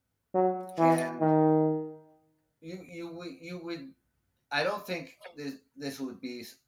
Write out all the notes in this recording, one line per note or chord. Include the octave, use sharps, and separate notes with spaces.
F#3
E3
D#3